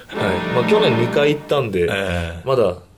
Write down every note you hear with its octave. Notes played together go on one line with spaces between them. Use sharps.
F3 G3 A3 D4 D#4